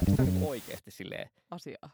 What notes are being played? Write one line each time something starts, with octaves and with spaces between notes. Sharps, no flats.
F2
G2
D3
C3
F#2